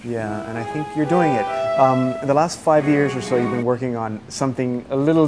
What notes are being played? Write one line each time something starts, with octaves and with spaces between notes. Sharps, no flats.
E4
G#4
G4 B4
E5
C3 F#3 A3 F#4 G#4
F3 G#3 D#4 F#4